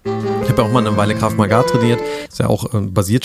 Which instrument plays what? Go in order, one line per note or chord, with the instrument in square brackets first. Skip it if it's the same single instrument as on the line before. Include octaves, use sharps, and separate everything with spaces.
[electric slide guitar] A2 [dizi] G4
[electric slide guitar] G#3 [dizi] G4
[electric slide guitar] G#3 [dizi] C5
[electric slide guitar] G#3
A2
E3
A2
E3
[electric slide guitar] F3 [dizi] C5
[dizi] B4
[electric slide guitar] F3
[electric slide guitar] D4 [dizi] A4
[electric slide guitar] D4